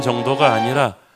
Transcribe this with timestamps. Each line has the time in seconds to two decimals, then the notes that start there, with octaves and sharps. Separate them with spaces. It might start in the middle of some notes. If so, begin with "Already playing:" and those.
Already playing: A#3 C#4 F#4 A4
0.40 G5